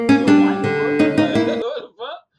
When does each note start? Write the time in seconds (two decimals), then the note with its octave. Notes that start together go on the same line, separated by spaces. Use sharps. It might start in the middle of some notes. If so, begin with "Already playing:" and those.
Already playing: A#3
0.09 C#4
0.27 G3 D4
0.64 D3
0.99 C#4 D#4
1.18 D#4
1.35 A#3 E4